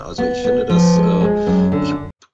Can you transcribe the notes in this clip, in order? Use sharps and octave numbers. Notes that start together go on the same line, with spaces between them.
B3
B3
F3
G#3
G#3
F#2
D3